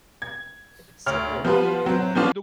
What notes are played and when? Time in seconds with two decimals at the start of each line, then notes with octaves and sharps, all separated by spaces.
0.22 G#6
1.06 D2 C#5 F6
1.45 F3 G3 B3 F4 B4
1.86 F#3 C4
2.15 F3 B3 C#4 D4 F4